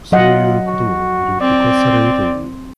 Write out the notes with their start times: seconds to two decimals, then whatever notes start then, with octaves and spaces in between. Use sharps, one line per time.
0.12 F#3 F4 D#5 F#5
0.67 F#4
1.41 C4 D5